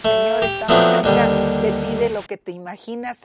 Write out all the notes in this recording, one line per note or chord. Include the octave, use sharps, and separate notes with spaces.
A3
G4
F3 F#3 A3 B3 C4 D4
D#2 D3 G3